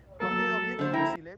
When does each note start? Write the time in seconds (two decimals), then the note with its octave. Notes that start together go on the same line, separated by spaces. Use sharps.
0.20 F#3 A#3 A4 A#4
0.79 D3 C5
0.94 E4 E5 G5 A#5